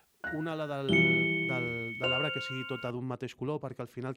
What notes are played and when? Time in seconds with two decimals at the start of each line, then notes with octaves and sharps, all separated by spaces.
0.24 F#6 A#6
0.89 E3 F3 G3 C#7 G7
2.03 C5 F6 F7